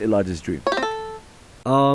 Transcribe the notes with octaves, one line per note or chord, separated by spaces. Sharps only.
C#5
G4
C4
A4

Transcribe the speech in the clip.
Elijah's dream? Uh,